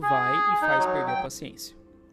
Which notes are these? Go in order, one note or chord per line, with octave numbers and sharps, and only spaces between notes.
G#4
D#4
F#3
G5